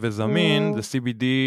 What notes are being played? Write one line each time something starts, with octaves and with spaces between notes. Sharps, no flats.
G#3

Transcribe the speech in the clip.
וזמין זה CBD